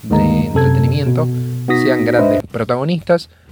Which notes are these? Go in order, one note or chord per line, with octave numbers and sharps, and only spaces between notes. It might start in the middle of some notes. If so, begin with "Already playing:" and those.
D2 D#3 G#3 A#3 D#5 A#5
F#2 C3 A4 G#6
B2
B3 D#4 F#4 D#6 A#6 B6
D4 B4 C5 D#5 E5